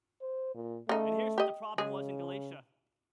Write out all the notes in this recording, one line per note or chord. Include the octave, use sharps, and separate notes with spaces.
C5
A#2
C#3 A3 D#4
G4 D#5
C#3 G#3 G#4